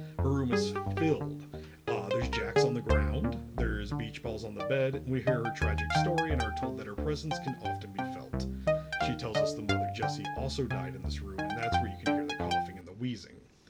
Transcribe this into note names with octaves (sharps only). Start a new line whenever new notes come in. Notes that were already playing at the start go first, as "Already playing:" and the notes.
Already playing: D#3
F2
G2 G#4
G4
G1
G4
D3
D#2
A#2 G#4
C5
C2
A#4
D3 G#4
D2 C5
A#2
A#1
D3
D2
D#3 D5
D#2
D3 D#5
G5
D#2 G#5
G#5
F5
D#3 G5
G#5
D#2
G5
C3
D2
F3 G5
G#5
G2 G5
C3 G5
C2
D#3 D#5
G5
D#2 F5
D3 D#5
G2 F5
D3 G5
G#5
D2
C3 G#5
D2
D#3 G#5
G5
F5
F2 G5
D3 G5
G#5
F2
G5